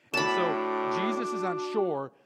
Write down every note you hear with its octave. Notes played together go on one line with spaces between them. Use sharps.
A2 D4 F#4 A5 B5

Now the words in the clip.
And so Jesus is on shore.